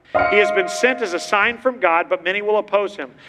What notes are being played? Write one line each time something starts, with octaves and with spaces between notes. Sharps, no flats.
D#5 F5 C6 F6 C#7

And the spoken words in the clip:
He has been sent as a sign from God, but many will oppose him.